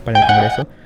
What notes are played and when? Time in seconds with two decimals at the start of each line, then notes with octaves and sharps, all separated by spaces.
0.15 G5
0.22 G#5
0.29 F#5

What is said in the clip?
para el Congreso,